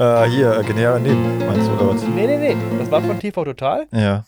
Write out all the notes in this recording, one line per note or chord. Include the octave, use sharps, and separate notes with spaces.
A#2 F#3 A#3
F2 C3 F3
A3
A#2 F3 A#3
A#3 C#4
A#3 C#4
A2 F#3 A3 C4
C4
A#3
A#3
A#2 F3 A3
A2 F3 A#3
A3 C4
A#3 C#4
A2 F3 F#4
F4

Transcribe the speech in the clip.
Äh, hier, äh, genial daneben, meinst du, oder was? Nee, nee, nee. Das war von TV Total Ja.